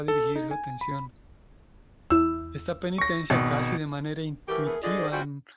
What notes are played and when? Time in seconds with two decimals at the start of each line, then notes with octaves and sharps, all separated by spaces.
0.08 A4
0.35 D#4
0.51 G#5
0.81 B5
2.10 E2 E4 E6
2.98 C#6 A#6
3.30 G#1 B2
4.48 E3 A3 F#4 G4 A#4
4.66 A3 B3 G#4
4.83 D3 F4 G#4 D5 D#5
4.98 C5
5.12 G3 G#3 F4 F#4 C5 G5 G#5